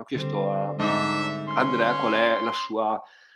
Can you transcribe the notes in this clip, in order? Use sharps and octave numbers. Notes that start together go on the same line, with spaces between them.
D3 G3 C4
G#2 D4 D#4 E5
C#4 C6